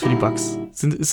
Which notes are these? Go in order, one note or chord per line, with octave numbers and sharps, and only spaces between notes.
A#2 D3 G3 D#4 E4 F#4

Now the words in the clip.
für die Bucks? Sind, ist